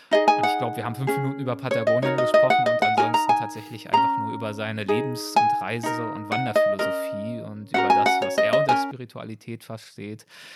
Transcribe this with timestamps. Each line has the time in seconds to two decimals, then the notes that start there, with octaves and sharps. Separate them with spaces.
0.11 D#4 G#4 D#5
0.28 G#5
0.43 F#5
1.07 C#4 G#4
1.71 C#5
1.87 D#5
2.02 D#4 F#4 A#4 C#5
2.18 D#5
2.34 D#5
2.50 F#5
2.66 D#5
2.82 F#5
2.97 F#4 A#4 G#5
3.02 D#4
3.14 A#5
3.29 G#5
3.93 C#4 G#4 A#5
4.88 D#4 G#4
5.36 G#5
5.83 D#4 A#4
6.32 F#5
6.56 D#5
6.79 C#4 F#4 A#4 D#5
7.74 C#4 F#4 A#4 F#5
7.90 G#5
8.06 F#5
8.22 C#5
8.38 D#5
8.53 D#5
8.69 C#4 F#4 A#4 G#5